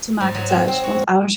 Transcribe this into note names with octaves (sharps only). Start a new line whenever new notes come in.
G#2
F#3
C4
C4
F#4